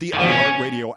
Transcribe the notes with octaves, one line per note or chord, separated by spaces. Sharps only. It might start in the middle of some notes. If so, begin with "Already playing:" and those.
D#3
F3
B2
C#4